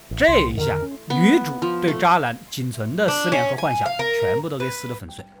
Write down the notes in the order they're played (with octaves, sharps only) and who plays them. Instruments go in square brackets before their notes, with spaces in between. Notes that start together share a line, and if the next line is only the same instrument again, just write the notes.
[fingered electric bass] A1
[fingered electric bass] C2 [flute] C6
[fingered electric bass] F2 D3 D#3 [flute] A#4
[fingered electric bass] C#4
[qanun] B3
F3
A3
[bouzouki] D4
C#4
G#5
F5
A#4
B4